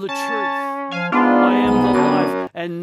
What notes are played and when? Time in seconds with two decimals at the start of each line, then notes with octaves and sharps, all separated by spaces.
0.09 C#4 A5
0.91 F3 F5 G#5
1.12 G#2 B3 D4 F4
1.64 C2 D#7
1.93 F#2 D3 D4 D#7